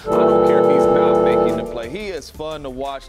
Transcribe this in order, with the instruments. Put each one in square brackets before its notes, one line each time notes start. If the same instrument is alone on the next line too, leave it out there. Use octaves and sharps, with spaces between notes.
[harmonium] A#2 E3 G3 A4